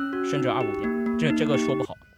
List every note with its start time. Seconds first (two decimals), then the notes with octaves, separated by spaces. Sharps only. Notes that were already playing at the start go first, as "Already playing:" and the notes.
Already playing: C#4 E6 F#6
0.13 F#4
0.37 D#4
0.61 G4
0.84 A#3
1.06 A#3
1.30 D#4
1.54 G4